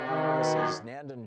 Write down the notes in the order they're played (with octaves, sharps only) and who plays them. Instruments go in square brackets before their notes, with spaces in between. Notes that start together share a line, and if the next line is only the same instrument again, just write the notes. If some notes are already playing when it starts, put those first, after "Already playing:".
Already playing: [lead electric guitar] C3
[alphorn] D#3
[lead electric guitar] B2
F#2